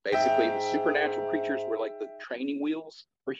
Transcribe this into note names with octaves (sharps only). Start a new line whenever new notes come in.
G#2 E5 G5